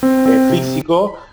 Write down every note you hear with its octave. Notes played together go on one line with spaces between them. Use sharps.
C4
C4
C3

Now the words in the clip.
eh, físico,